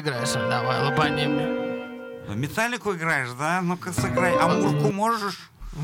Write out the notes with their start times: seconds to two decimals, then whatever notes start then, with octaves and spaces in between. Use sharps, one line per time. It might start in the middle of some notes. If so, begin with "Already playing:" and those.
0.15 A#3 A#4 C5 D5
0.64 B3 G5
1.04 D4 C5
3.98 B2
4.17 C5
4.35 D4
4.51 A3
4.64 D3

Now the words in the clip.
играешь, что ли? давай, лобани мне. Металлику играешь, да? Ну-ка сыграй. Амурку можешь?